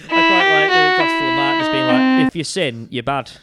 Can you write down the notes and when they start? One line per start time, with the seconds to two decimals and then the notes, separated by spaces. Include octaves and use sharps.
0.11 E4
0.40 G4
0.70 F#4
1.00 E4
1.60 D#4
1.89 C4